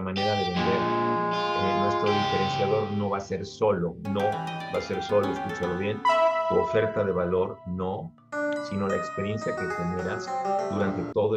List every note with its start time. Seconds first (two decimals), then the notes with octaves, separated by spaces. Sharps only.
0.18 G4
0.56 F2 A#2 G#3
1.34 F4
2.08 C#2 G4
4.05 C#4
4.19 G4
4.32 E3
4.47 D#5
4.60 D5
4.74 F5
4.93 G4
5.09 B3
5.23 C#4
5.36 G4
5.49 A4
5.63 B3
6.05 E5 B5
8.33 D4
8.56 B5
8.90 D#5
9.42 D#4
9.57 F#4
9.70 G#4
9.99 F#3
10.27 C4
10.45 G3
10.59 A3
10.80 A#1